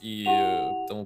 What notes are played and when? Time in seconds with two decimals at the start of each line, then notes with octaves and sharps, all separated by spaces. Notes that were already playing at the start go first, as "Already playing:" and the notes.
0.25 E4 G4 F#5 F7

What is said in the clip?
и тому